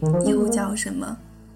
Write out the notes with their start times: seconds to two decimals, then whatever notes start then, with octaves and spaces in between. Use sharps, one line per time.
0.02 D#3
0.13 F3
0.26 G#3
0.37 G#3
0.48 A#3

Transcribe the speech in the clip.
又叫什么？